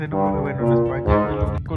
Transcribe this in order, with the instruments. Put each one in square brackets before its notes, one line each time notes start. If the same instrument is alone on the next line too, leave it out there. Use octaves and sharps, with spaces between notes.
[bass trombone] G2
A#2
G#2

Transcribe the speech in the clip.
en bueno, en España fue el único